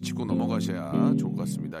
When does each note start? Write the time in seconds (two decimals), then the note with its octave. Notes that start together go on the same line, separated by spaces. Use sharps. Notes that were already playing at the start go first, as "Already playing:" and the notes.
Already playing: G#2 D#3 F#3 B3
0.29 G#2 F3 A3 C4
0.91 C3 D#3 G3 A#3 C#4